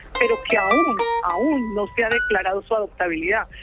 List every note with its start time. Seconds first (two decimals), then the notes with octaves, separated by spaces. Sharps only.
0.15 C5
0.50 E5
0.71 D6
0.99 A#4
1.30 B5
2.11 F#6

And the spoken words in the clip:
pero que aún, aún no se ha declarado su adoptabilidad.